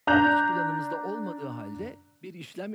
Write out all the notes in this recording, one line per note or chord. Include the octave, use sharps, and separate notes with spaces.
D4 A#5 F#6 G6 F7